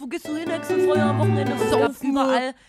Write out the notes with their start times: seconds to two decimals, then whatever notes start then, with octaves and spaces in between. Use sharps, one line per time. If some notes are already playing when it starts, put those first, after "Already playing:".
0.25 E5
0.46 D4
0.69 F#4
0.95 A2
1.22 G4
1.46 B3
1.61 A4